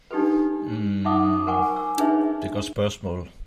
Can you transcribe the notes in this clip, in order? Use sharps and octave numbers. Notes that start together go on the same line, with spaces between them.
D4 D#4 G4 A4 B4
D#4 E5 F#5 D6 D#6
A#4 C5 F#5 G#5 C#6 D6
E6
D4 D#4 G#4 B4 C#5 E5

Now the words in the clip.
Mm, det er et godt spørgsmål.